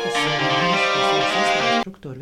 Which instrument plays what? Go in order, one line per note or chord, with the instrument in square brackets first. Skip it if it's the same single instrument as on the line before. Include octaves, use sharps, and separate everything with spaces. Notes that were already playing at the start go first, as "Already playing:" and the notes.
Already playing: [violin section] F4 A#4 D5 G#5
[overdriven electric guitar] D3
D3
[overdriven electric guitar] D3 [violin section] D#4 G4 C5 F5
[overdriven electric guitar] D3
F3
G3
G3
[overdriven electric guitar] G#3 [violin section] D#4 G4 C5 F5
[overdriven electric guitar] G#3
A#3